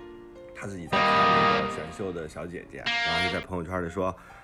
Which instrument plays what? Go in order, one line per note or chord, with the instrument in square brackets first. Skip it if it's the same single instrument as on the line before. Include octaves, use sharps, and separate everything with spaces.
[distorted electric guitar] G3 A#3 [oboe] D#5
[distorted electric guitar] A#3